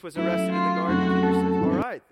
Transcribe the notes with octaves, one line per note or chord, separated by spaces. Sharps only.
F#3 A3 C#4 E4
F4
F2 C#3 F#3 A3 C#4 F#4
A4
A2 E3 G3 C4 D#4